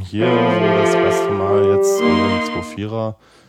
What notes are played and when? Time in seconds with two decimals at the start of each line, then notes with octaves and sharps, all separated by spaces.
0.20 A2 F3 B3
0.60 A3 G4
1.46 G3
1.98 A#3 D#4 C6